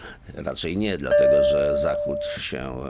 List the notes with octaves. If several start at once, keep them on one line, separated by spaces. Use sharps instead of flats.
D5